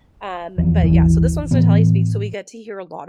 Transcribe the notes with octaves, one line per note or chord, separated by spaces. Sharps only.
E2 F3
G#1 D#2 E3
A2 E3 B3